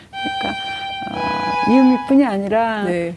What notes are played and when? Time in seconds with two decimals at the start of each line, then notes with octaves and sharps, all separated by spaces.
0.14 G5
1.14 B4 G#5